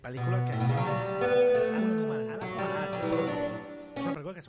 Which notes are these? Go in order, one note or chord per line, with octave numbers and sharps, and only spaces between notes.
B2
A2
B2
C#3
F#3
G3
B3
A3
F#3
G3
F#3
E3
F#3
D4
C#4